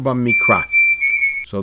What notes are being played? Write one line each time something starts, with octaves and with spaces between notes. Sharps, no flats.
D7
D7
C#7
D7
C#7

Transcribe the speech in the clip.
b'mikra." So